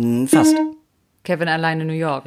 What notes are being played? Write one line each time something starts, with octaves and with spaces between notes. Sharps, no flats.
D#4